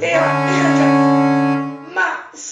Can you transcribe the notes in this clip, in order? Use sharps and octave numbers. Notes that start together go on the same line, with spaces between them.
D3 C#4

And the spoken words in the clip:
Era, era cioè, ma